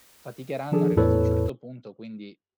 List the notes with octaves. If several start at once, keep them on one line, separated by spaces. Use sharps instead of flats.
D#3 F3 D4 G#4 A4
E2 A2 E4 A4 B4 C#5